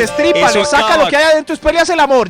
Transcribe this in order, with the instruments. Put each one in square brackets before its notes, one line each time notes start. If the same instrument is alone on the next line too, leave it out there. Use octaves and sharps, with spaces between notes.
[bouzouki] F3 D4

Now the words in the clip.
le estripa, eso le saca acaba- lo que hay adentro, después le hace el amor.